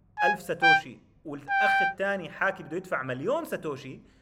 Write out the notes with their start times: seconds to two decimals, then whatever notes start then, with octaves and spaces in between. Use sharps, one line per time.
0.19 G#5
0.63 G5
1.50 G5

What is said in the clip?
1000 ساتوشي والأخ الثاني حاكي بده يدفع مليون ساتوشي